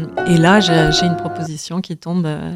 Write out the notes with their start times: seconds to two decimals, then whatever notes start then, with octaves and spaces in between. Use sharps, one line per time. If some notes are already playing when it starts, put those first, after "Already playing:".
Already playing: F#2 F3
0.17 A#2 F#4
0.57 F3 F#4
0.68 F4
0.78 F#4
0.98 G#2 F4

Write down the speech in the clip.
et là, j'ai une proposition qui tombe,